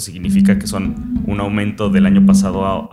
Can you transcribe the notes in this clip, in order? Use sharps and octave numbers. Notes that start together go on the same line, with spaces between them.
G3
A3
B3
A3
B3
G3
G3
B3
A3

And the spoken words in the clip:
significa que son un aumento del año pasado